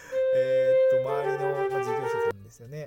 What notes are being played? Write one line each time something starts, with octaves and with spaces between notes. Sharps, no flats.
C5
A4
G4
G4
G4
G4
A4
A#4